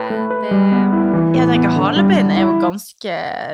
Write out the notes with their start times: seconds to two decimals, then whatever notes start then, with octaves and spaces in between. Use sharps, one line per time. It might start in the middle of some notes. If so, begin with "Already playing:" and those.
Already playing: B4
0.10 A3
0.30 B4
0.51 G3
0.72 B3
0.92 E4
1.13 E3
1.35 A2
1.55 B3
1.76 D3
1.96 G3
2.16 G3
2.37 E4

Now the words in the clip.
det um... Jeg tenker halebein er jo ganske